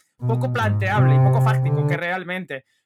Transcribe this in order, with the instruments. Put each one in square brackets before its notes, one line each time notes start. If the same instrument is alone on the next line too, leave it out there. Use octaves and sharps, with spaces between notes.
[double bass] B2
G#2
C3
D3